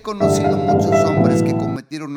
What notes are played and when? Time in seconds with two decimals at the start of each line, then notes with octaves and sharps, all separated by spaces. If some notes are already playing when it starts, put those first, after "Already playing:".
0.20 A1 G2 D3 E5
0.44 F5
0.68 A1 G2 D3 F5
0.92 E5
1.17 B1 A2 E3